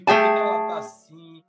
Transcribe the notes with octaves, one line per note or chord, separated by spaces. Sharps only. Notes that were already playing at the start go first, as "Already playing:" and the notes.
A3 G#4 G5 A5